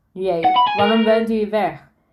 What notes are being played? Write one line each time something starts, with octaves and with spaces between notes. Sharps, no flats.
F#5
B5
G#5
A#4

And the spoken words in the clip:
J. Waarom bent je weg?